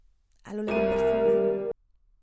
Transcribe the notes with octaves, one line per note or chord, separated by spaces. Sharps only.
C2 A#4 D#7
G3